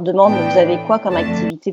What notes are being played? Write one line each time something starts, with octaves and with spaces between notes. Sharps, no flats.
A2 E3 B3 D4 G5
F2 D3 A3 A5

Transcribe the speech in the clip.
demande vous avez quoi comme activité